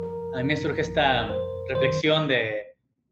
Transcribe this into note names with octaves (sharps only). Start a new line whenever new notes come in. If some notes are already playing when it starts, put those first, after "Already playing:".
Already playing: F#2 F3 A#4
F#2
F3
F#2 C5
D#3 F#3 C5